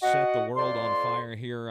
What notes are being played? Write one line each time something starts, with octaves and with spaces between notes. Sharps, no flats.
F#4 D#5 F#5
F2 D5 C6